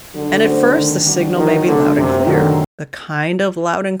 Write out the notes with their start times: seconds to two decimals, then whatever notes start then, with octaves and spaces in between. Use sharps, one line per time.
0.14 D3 F#3
0.44 A3 C4 F#4 C5
0.75 D#3
1.05 G3 D4 F#4
1.36 D#3 F#3
1.66 D3 A3 D4
1.96 F#2 C3
2.26 D3 D#3 F#3 A3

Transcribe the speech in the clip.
And at first, the signal may be loud and clear, the kind of loud and